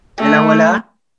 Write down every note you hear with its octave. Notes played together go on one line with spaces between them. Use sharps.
A3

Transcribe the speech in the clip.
el agua helada,